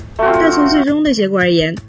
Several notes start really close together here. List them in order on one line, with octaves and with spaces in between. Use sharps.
A3 F#4 C4 F4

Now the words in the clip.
但从最终的结果而言，